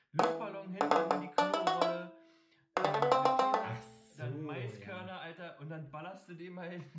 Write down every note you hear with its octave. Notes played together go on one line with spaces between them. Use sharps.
F#3
E3
D3
D3
E3
D3
D4
E4
F#4
E4
F#3
G3
A3
B3
C4
C4
C4
A3